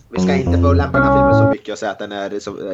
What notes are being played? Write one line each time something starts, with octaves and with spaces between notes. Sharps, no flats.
F#2
F2
C2 C#4
A2